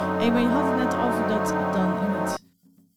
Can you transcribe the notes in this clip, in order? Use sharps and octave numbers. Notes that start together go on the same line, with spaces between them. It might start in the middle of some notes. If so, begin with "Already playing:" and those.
Already playing: F#2 D3 F#3 A3 C4 D#4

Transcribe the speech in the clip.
Hey, maar je had het net over dat dan in het